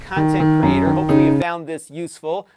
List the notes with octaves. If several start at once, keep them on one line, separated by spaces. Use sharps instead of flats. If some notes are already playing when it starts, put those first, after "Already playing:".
D#3
D#3
F#2
D#3
C#3 D#4